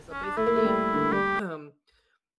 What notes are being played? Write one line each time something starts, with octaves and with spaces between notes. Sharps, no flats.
C#4
D4
A3 E4
A#3
A3
G3
D3
G3 G4